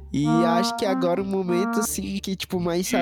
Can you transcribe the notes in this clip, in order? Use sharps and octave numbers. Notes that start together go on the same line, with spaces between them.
A#3
C4
A#3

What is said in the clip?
E acho que agora o momento, assim, que, tipo, mais se Hum.